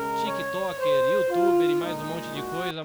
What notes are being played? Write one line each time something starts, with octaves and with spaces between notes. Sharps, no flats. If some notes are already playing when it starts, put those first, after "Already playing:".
Already playing: C#3 G#3 A#4
C#5
C5
F4
A#2 G#3 D#4
F#4